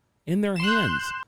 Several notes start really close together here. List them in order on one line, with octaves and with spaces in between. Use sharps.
E7 C6 F#6 G6